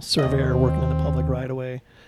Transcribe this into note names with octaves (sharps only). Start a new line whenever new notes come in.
D#2 C4 D#5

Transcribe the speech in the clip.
Surveyor working in the public right away,